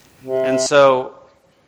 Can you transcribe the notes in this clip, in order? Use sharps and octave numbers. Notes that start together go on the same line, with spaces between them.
C3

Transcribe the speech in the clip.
And so,